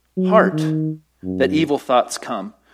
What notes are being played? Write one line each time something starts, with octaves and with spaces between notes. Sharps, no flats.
F#3
D#3
F#2